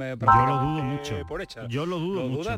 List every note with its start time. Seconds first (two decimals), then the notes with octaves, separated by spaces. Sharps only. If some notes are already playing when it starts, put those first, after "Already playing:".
0.27 G5 A#5 C6 E6 G6